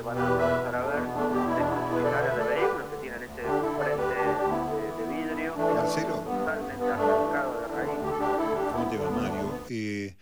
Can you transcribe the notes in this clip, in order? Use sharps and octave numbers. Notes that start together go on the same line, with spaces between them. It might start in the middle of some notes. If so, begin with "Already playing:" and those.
Already playing: B2
E2 G4 B4
B2 B4 E5
B2
A3 D4
E2
B3
E2
A3 D4
B2 G4
E4
E2 D4
B3 E4
B2
B4
D3 A4 D5
B4 E5
D2
A4 D5
D3
G4 B4
D3
D2
D2
D3 D4 G4
E4 A4
D3
A4 D5
D2
G4 B4
D2 D4 G4
D2 G4
B3 E4
D3
E3
G2
E3
E3 A3 D4
E3
G2
G2 B3
B3
A3
G2
B3
G2
B3
G2 A3 D4
E3
E3
D3 D4
B3
A3 D4
D2
G4
A4
D2 D4 G4
D2 E4 A4
D4 G4
D2
B3 E4
D3
D4
D2 B3
A3 D4
D2
B3